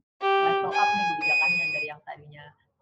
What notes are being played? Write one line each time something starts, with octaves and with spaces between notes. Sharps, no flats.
G4
G#5
D#7